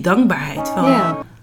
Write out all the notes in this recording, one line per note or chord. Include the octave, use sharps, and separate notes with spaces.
C#4 D#4
A4 C#5 D#5 E5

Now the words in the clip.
dankbaarheid van.